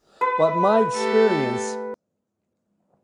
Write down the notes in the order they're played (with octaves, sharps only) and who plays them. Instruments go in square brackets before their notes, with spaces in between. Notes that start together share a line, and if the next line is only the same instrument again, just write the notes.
[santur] B4
[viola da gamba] A3 G4 A4